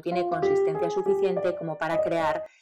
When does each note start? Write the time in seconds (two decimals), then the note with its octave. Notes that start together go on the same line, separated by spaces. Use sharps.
0.11 F4
0.31 F4
0.42 G4
0.75 G#4
1.06 G4
1.37 D5
1.92 D#5
1.99 D5
2.20 D#5